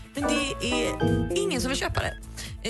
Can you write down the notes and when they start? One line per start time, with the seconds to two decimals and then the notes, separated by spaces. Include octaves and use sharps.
0.22 A#3 D#4 B4 D5 F#5 G5
0.36 C#5
0.71 D#4 G4 B5 D#6
1.00 G#1 E2 E3 A#3 G#4 G6
1.30 F3
1.95 G#6